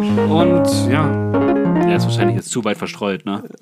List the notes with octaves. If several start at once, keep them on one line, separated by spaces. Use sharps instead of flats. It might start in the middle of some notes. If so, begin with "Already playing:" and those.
Already playing: G#3
G#2
A#4
C#4 C#5
G#2
G#3
C#4 A#4
G#4
F4
G#4
F3
D#4
F4
A#2
F4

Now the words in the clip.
Und ja, ja, ist wahrscheinlich jetzt zu weit verstreut, ne?